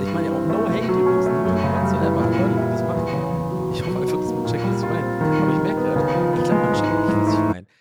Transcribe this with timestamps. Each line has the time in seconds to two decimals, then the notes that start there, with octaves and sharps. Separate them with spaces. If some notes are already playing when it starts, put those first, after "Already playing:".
Already playing: G2 G3
0.13 E3
0.31 C4
0.50 A3
0.69 B2
0.89 F#3
1.06 C#4
1.26 A3
1.45 F#2
1.64 C#3
1.83 G3
2.01 E3
2.20 A#2
2.39 G3
2.57 E4
2.76 B3
2.95 E2
3.13 C#3
3.32 E2
3.51 F#3
3.70 B2
3.88 F#3
4.08 D#4
4.27 A#3
4.45 A#2
4.64 G3
4.83 F4
5.01 C4
5.21 D#3
5.39 G3
5.58 D#3
5.77 B3
5.96 C#3
6.14 F3
6.34 B3
6.52 G#3
6.72 G#2
6.90 E3
7.08 G#2
7.27 A3